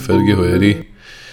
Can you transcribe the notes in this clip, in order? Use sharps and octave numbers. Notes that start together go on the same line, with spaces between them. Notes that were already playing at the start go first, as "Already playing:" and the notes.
Already playing: C3
C3 E4
B2 A4
C3 B4
E3